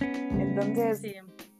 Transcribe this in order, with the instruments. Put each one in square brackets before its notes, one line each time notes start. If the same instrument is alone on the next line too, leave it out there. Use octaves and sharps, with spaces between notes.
[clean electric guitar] B3 C#4
[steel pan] C#3 G3 A3